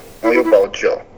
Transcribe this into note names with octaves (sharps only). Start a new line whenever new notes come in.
E4
E4
E4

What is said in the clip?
然后又保九，